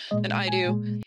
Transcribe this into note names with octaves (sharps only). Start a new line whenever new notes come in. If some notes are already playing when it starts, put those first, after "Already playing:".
A#2 G#3 D#5
G#5
A#2 G#3